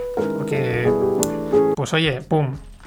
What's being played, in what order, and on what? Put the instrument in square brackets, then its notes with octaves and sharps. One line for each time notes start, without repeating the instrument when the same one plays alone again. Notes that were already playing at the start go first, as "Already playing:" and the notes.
Already playing: [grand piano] B4
[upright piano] D#3 G#3 C#4 E4 [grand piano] A#4
[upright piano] C#3 F#3 A#3 D#4 [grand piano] A4
[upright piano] B2 G3 B3 E4 [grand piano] G#4
[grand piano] G4
[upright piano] E3 A3 D4
[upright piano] E3 A3 C#4 [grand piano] G#4